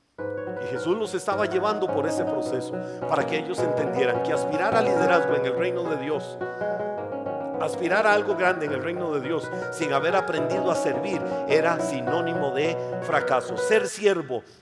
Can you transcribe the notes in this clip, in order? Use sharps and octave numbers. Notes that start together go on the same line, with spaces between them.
G#2 B4
C#5
F#3
B4
G#2 A#4
F#3
G#2 A#4
E4
F#4
F#3
D#4
G#2 C#4
D#4
F#3
D#4
B2
F#3
B2 C#4
A#3
F#3
B2 G#3
A#3
F#3
B3
B2 C#4
C#4
F#3
C#4
B2 B3
C#4
F#3 G#4 A#4
C#5
B4
B2
F#3
B2 G#4
F#3
B2 F#4
G#3
F#3
G#3
G#2 A#3
C#4
D#3 F#3 C#4
A#3
G#2 B3
A#3
D#3 F#3
G#3
G#2 A#3
E4
D#3 F#3
F#4
G#2 A#4
D#3 F#3
B2 A#4
B4
F#3
A#4
B2 B4
A#4
F#3 G#4
A#4
B2 E4
C#4
D#4
F#3
C#4
B2 A#3
A#3
F#3
C#4
B2 D#4
F#3 E4
B2 F#4
F#3
B2
F#3
C#5
B4
B2 A#4
F#3
B4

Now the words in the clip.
Y Jesús nos estaba llevando por ese proceso para que ellos entendieran que aspirar al liderazgo en el reino de Dios, aspirar a algo grande en el reino de Dios sin haber aprendido a servir era sinónimo de fracaso. Ser siervo